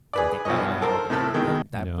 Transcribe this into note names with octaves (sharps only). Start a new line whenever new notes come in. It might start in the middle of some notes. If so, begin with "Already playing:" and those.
G#4 B4 D5
B1 F3 C#5 D#5
G2
A4 A#4 C5
A2 C3 A3 A4 E6 F6
B2 D#3 G#3